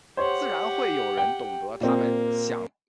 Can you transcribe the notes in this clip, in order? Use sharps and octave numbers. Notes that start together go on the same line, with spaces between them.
G4 C5 C#5 F#5
G5
A#2 A#3 C4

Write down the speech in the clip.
自然会有人懂得他们想